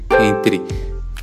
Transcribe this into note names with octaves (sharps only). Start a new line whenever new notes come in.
G4 A4 C5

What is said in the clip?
entre